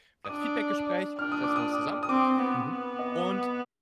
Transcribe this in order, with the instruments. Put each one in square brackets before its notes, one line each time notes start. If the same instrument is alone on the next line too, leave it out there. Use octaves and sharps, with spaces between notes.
[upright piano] D#6
[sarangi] D4 [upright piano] D6
[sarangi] D4 [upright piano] F6
[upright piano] D#6
D6
D#6
D#6
[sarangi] C4 [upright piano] D6
[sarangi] B3
B3
[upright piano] D#5